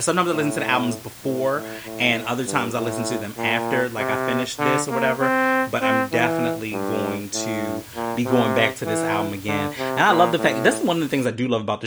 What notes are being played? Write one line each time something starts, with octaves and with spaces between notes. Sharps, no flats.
A2
A2
A2
A2
G2
A2
A#2
C3
D3
A#3
C4
C4
E3
G2
A2
A#2
C3
E3
D3
C3
A#2
A2